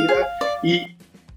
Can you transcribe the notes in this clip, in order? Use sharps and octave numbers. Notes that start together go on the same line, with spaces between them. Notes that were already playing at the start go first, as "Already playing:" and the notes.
Already playing: F5
G#4
D5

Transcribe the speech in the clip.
ida. Y